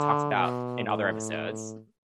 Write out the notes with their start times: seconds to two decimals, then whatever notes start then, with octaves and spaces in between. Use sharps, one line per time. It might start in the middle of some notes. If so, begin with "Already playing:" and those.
Already playing: D3
0.35 B2
0.85 A2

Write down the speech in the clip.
talked about in other episodes.